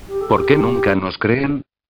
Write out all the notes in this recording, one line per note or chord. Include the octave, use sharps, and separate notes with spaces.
G4
A4
G4